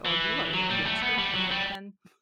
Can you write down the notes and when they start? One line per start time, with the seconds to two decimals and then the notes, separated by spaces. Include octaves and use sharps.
0.05 E3
0.54 F#3
0.70 G3
0.86 A3
1.02 B3
1.19 G3
1.35 F#3
1.51 G3